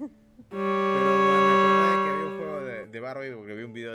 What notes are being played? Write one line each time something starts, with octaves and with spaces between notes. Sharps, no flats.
G3 C#5